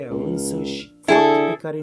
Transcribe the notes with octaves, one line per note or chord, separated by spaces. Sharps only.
C#2
D3 E4 G#4 A4